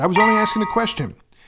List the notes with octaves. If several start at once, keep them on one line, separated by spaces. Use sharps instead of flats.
A#5 C#6 D#6 B6 D7